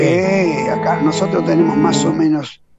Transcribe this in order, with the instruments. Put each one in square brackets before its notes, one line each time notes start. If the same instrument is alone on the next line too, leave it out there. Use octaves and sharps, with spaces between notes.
[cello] E3 [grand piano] A3
[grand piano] A3
A3
A3
[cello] E3 [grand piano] G#3
[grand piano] G#3
B3
[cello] G#3 [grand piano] A3
[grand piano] C#3
C#3
D3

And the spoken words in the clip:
Sí. acá nosotros tenemos más o menos